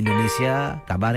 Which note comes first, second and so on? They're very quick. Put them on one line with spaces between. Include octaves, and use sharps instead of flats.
A#4 D5 G4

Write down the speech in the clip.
Indonesia? Kabar